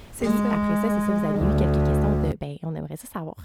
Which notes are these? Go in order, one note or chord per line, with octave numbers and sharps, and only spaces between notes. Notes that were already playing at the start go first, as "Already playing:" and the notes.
G#3
D2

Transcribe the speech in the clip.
Puis ça. après ça, c'est ça, vous aviez eu quelques questions de, ben, on aimerait ça savoir,